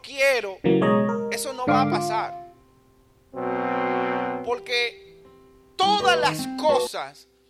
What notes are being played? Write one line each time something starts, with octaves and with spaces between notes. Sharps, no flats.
C#3 E3 F#3 A#3
B2 G#3 C#5 D#5 A#5
A#4
G#2 D3 D4 F5 D6
F4
B2 F#3 C4
G3 E4
D2 F#4 G4 B4 D#5
D#3
C4
A#3 F#4 B4 A5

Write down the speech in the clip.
quiero, eso no va a pasar. Porque todas las cosas